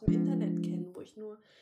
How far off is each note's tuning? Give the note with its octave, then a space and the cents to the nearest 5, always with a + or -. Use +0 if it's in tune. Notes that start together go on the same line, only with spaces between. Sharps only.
F3 -30 G#3 +0 D4 -20